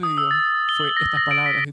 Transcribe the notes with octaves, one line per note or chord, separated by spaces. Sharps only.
D#6
E6
A6
G7
F#7
A#6
A#6
D7
B6